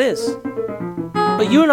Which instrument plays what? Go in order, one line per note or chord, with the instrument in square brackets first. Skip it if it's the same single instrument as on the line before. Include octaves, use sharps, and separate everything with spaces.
[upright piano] A3
A#3
C4
C4
A3
G#3
F3
E3
[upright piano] F3 [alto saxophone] G#4
[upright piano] F#3
F#3
G3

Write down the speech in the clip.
is. But you and